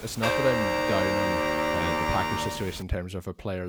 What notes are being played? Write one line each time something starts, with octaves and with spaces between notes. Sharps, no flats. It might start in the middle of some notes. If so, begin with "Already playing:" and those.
D#2 C5 D5 A#5